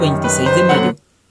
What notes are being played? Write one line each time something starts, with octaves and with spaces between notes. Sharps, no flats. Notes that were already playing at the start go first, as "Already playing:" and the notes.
Already playing: F#2 D#3 G3
B4
C5
D3 F#3 B3 F#5